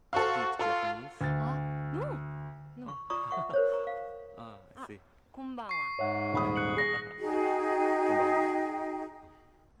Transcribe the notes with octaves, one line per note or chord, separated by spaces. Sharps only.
F#4 A4 C5 F5
F4 A4
D2 A6
C#6
F4 D5 A#5 C#6 D#6
E5 F#5 C#6
A#4 C5 C#5
A#5 C#6
F5
C#6 C7
G#2 C#5 E5 F#5
D#1 B5 D#6
F#6 C#7 F#7
G#4 A#6 C7
D#4 F#4 G#4 G5